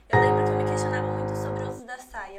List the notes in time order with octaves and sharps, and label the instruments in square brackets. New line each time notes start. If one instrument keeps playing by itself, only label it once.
[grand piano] G#1 G#4 F#5 A#5 A#6